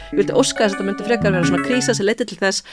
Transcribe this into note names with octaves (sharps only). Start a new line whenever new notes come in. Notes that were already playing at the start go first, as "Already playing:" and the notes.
Already playing: E5 G#5
D3
C#4
C#4 F#5
G#5
C#4 D5 F#5
G#3
E2
G#5
C#3 D5 F#5
C#5 E5
C#3
F#5 A5